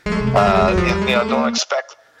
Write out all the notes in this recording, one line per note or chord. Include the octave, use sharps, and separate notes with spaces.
F3 G#3
A3
C3 G#3
A3
F#2
G#3
F#2 G3
F2 G#3
F#3
F2
F3
E2 G3
G#3
A3
A#3